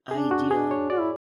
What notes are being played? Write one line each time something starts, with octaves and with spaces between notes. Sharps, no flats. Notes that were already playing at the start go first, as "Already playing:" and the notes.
D4 G#4
F#4
D4 G#4
C#5
F#4 D5
E4